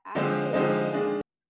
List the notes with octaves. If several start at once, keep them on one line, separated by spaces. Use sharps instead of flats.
D3 F3 G#3 C4
D3 F3 G#3 C4 D#4
D#3 G#3 D4 G#4